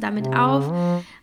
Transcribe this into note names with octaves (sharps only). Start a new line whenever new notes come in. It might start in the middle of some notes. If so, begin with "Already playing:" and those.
C3
C#3
F3